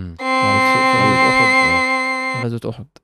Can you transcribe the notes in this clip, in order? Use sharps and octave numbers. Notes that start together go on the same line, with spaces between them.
C4 C7